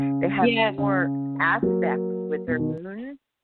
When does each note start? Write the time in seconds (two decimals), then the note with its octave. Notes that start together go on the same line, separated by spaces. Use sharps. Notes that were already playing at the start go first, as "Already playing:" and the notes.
Already playing: C#3
0.78 C#3
1.63 F#3 A#3
2.48 B2
2.59 D#3